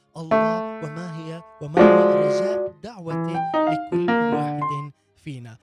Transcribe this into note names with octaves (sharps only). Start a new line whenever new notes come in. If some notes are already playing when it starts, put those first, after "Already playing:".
A3
F3 G#3 F#4 D5
E3
G5
D#4
F5
F3
A#3
D3
C6